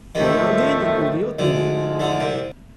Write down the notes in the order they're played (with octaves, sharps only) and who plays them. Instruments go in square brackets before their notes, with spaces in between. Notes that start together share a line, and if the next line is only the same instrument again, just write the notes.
[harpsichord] D#2 D#3 [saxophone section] A2 F3 A3 C4
[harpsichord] D2 D3 [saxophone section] G#2 F3 G#3
[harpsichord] D2 D3
C2 C3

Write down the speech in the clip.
Ваяргени и убьет меня.